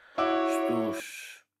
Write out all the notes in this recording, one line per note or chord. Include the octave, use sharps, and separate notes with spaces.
E4 F#4 C#5 D6